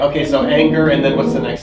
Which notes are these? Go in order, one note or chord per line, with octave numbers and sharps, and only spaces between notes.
D#4
C#4
B3
A#3
D#3
E3
G#3
A#3
B3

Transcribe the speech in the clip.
okay. So anger, and then what's the next